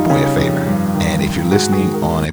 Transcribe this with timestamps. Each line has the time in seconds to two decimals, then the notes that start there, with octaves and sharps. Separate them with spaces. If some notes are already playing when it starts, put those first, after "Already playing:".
Already playing: G3 D#4 F4
0.10 C#3
0.38 F2
0.66 G2
0.95 D#3
1.23 G2
1.51 G#2 F#4 G#4
1.72 F#4 G#4
1.80 D#3
1.94 G#4 A#4